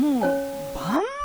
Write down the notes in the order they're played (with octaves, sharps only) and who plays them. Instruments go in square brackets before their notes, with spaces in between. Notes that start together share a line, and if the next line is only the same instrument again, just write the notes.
[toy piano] C#4 C#5 G#5